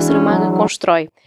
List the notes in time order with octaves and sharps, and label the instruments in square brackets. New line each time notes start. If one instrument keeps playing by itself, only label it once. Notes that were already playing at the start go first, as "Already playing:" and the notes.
Already playing: [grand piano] E3 G#3 D4 F#4
[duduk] C#4
F#3
F#3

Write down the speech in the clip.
Saramago constrói.